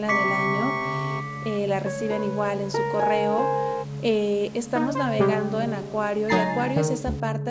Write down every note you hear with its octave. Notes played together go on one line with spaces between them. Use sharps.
C3 C#6 D6 B6 C#7
C#5
B4
A#4
G#5
C5
D#4
C5
C3 G3 G#3 G4
F#3 D#4 G#5 A#5 A6 C7
D#3
D2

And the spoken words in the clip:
la del año. Eh, la reciben igual en su correo. estamos navegando en Acuario y Acuario es esa parte